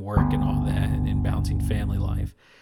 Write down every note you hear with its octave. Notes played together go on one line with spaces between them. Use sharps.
G1 D2 C#3 B3